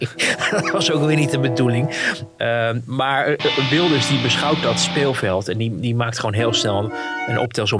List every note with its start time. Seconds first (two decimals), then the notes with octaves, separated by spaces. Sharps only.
0.14 B2 E3
3.41 F2 D4
6.39 D4 D#4 F4 E5
6.92 A#4 F#5